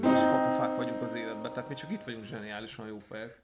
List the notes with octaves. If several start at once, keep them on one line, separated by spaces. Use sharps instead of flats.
C4 D#4